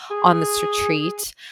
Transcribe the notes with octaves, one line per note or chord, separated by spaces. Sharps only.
G#4